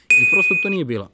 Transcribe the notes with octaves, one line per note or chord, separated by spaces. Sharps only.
D#7